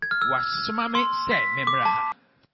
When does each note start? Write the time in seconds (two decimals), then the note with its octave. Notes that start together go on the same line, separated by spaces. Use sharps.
0.02 G#6
0.11 F6
0.22 E6
0.95 C6
1.31 B6
1.67 D6
1.85 A5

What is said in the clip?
wasoma me sɛ